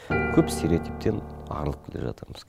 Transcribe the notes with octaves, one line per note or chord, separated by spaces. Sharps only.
D1 A#3 G4 F6 B6 D7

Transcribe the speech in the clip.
көп стереотиптен арылып келе жатырмыз.